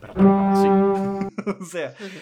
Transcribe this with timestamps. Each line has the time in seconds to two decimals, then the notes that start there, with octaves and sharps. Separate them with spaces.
0.16 G3